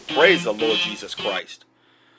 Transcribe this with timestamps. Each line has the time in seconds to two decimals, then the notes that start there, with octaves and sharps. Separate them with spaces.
0.10 D#3
0.20 F3
0.60 D#3
0.70 F3
1.19 F#3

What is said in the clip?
Praise the Lord Jesus Christ.